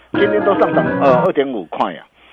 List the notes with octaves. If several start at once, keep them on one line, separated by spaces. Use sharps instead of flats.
D#4 F4 G4 B4 C#5 D#5
D4 F4 G#4 F5 A5
D#4 A#4 B4
E3 F#3 D#4 G4
C3 F#3 C4 C#4 B4
E3 F#3 F#4 A#4 B4 D5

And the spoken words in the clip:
今天都上涨呃二点五块呀、